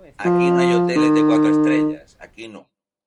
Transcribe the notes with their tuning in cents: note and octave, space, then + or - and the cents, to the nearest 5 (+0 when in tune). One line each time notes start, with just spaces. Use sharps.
F3 +10
D#3 -35